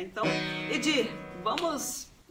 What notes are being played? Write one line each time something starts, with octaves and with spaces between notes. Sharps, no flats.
D#3 F#3 B3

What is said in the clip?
Então, Edir, vamos